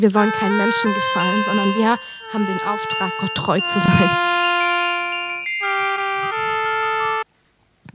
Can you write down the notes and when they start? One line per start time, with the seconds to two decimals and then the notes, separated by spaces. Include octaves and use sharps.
0.17 A4 G6
0.50 A#4
0.85 C5 A6
1.02 G7
1.20 F7
1.36 G7
2.22 A4
2.90 F7
3.58 F4 F7
3.92 D#7
4.27 F7
4.44 F7
4.61 D7
4.78 D#7
5.12 F7
5.30 D7
5.46 C7
5.63 G4 F6
5.97 G4
6.23 D#6
6.32 A4 F6
6.49 D#6
6.66 F6
6.83 D#6
7.00 D6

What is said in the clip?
wir sollen keinen Menschen gefallen, sondern wir haben den Auftrag, Gott treu zu sein.